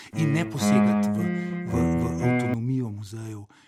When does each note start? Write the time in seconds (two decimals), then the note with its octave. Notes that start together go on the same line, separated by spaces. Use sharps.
0.14 A2
0.57 G#2
1.17 F3
1.68 E2
2.18 B2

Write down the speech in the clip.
In ne posegati v, v, v avtonomijo muzejev,